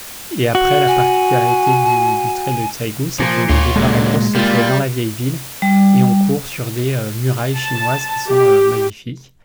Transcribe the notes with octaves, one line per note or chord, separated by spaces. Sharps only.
F#4
G#5
A#2 F3
D2 F4 C#5
C#2 A#2 D3 F#3 G#3
G3 A#3 F4
G3
A5
G4